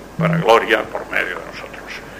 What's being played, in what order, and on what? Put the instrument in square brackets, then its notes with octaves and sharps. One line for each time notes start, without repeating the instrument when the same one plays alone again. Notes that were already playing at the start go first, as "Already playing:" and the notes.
[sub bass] E3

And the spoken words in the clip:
para gloria por medio de nosotros.